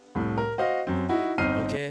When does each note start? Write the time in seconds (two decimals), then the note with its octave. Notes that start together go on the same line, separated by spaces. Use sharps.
0.15 C2 A2
0.38 A#4
0.58 F#4 C5 D#5 F5
0.87 F#2 C4
1.09 D#4 E4 F#4
1.38 G1 C4 D#4 F6 C7 D#7